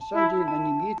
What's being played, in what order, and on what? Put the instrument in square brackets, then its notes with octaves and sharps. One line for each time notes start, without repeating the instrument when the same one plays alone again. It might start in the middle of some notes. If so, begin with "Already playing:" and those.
Already playing: [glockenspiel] A5
[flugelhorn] E4
[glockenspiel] A5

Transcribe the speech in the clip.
самом деле она не имеет